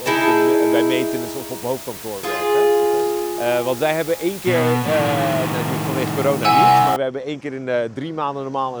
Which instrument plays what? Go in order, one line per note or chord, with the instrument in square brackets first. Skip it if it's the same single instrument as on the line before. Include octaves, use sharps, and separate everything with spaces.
[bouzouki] D#4 E4 G#4 A5
F4 G#4
[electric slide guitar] B2
A2 D#3
[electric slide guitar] C3 E4 [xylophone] F#5 G#5 E6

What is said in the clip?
op de, bij maintenance of op hoofdkantoor werken. Want wij hebben één keer, nou nu vanwege corona niet, maar we hebben één keer in de drie maanden normaal